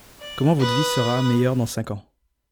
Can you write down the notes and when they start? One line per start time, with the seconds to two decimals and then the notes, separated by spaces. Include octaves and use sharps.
0.20 D5
0.59 B4 D#6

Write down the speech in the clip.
comment votre vie sera meilleure dans 5 ans.